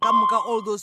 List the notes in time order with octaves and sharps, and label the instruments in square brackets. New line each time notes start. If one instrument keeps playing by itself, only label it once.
[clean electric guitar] C6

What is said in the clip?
ka moka all those